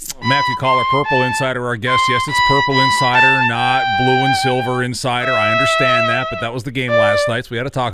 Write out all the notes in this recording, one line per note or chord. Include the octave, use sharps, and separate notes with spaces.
B5
C6
A5
C6
B5
B5
A5
G5
E5
D5